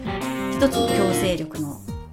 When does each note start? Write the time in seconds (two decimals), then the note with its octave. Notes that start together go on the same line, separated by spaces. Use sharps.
0.07 F#3 G4
0.21 C3 C4
0.72 F#2 A#3 G#4
0.88 A#2 F#3 C4 A#5
1.10 D3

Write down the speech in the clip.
一つの強制力の